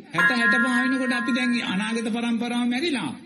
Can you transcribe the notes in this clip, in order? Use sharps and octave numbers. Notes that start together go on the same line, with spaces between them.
C6 F6 G#6 A#6